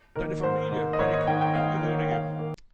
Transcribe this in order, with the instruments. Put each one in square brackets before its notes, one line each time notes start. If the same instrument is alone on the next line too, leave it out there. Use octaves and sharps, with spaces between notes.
[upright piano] D#3 A#3 A#4
G#2 C5
D#3 A#3
D#5
G#2 C#5
D#5
D#3 A#3 G5
G5
G#2 F5
D#3 A#3
D#3 F5
A#3